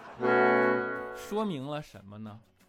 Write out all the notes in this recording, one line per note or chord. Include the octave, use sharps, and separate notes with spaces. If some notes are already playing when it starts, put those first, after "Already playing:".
B2 A3 C#4 F#4